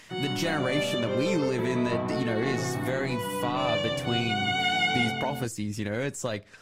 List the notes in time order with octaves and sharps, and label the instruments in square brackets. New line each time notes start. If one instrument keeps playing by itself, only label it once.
[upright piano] F#3 [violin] F#5
[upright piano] G2
A1
[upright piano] B2 [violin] D5
[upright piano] G3
B2
[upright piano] G3 [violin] C5
[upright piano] A4
A4
[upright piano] F#3 [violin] E4
[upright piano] B2
B1
[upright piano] A3 [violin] F#4
[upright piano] A3
E3
C3
D2
F#3
[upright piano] F#3 [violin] B4
[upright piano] G2
D3
[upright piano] E2 [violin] D5
[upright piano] E2
C3
[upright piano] F#3 [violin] F#5
[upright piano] F#3
F#2
A3
E3
A3
C3
C4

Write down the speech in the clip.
the generation that we live in that, you know, is very far between these prophecies, you know, it's like,